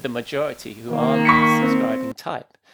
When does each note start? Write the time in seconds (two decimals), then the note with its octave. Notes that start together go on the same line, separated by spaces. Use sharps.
0.89 D#3 A#3
1.25 C#6 B6 C#7
1.62 C4